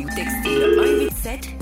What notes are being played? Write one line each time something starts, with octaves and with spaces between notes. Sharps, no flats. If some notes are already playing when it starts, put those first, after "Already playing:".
A3
B3
A3 C4
E4 G#4
G#4
F4 A4
F4
E4 G#4